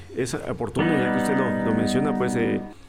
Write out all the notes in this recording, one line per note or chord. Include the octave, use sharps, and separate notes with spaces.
G3 B3 D#4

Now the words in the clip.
es oportuno, ya que usted lo, menciona, pues eh,